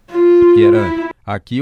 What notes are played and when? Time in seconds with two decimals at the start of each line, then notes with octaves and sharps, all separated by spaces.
0.10 F4
0.73 E4